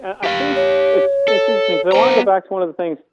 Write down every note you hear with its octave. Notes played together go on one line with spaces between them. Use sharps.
G4 F5
C#5
A4
B3 C5 A#5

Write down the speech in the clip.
I think it's it's interesting because I want to go back to one of the things